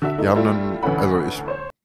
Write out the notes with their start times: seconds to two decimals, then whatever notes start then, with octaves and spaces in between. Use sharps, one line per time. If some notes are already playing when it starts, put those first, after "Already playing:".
0.02 D3 F#4 E5
0.18 A3 D#4 E4
0.36 G3 A3 E4 F4
0.83 D2 E3 A3 C#4 F#5 B5
1.48 C5 C#5